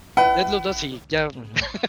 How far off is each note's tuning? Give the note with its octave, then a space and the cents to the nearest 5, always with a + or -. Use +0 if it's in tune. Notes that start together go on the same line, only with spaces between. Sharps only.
E4 +20 B4 +20 F#5 +45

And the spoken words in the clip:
Deadloop 2 sí, ya